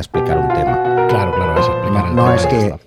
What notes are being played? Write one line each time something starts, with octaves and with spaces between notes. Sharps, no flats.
B2 G4
F#4
F4
F#4
B2 F#4
A#4
B4
B4
B4
A#2 F3 C5
C5
A#2 F3 C#5
G#4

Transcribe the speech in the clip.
explicar un tema. Claro, claro, es explicar no, el no tema. Es que,